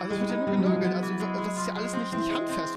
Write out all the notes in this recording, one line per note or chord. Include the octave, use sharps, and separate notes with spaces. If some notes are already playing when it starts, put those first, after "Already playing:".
Already playing: E3
G3 G#3
D#4
G3 D#4
F#3
F3 G#3
F#3 B3
E3
G#3
G#3
F3
G#3
C4
E3 C4
G#3
C4